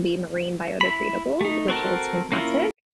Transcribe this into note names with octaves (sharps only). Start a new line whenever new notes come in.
E4 B5
A3 D#4
C4 F#4 A4 A#4
A#3 C#4 E4 F4 A#4